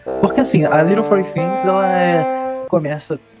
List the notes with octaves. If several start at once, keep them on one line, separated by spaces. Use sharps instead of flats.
C2
D3
C4